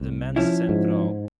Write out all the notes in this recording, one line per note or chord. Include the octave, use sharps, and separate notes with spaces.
C2
F3 C#4 E4
G#2